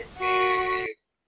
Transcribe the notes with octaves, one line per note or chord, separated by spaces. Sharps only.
F#4